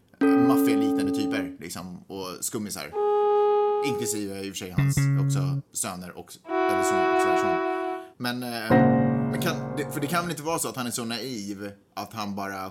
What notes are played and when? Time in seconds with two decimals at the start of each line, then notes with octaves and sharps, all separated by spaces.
0.21 C#4 A4
2.95 G#4
4.78 C#3
4.97 C#3
6.48 E4 F#4
8.70 G#1 A#2 C#3 C5 F#5 A#6